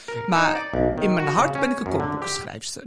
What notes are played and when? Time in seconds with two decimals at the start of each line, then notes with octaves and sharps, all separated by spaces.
0.08 A#4
0.36 D#4
0.55 D5
0.74 B1
0.98 D#3
1.20 F#4
1.38 C#3
1.55 C#4
1.86 F#2
2.00 D3
2.22 G4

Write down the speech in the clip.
Maar in mijn hart ben ik een kookboekenschrijfster.